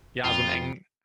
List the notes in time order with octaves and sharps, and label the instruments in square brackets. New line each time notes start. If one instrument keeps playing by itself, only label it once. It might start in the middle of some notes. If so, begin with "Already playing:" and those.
[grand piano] F2 [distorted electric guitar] F4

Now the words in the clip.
ja so einen engen